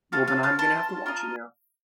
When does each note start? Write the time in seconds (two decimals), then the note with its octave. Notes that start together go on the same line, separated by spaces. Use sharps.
0.12 F#4 C5 D#5 F5 A5
0.27 F5 A5
0.43 F5 A5
0.59 A5 C6
1.06 F4 A#4 D#5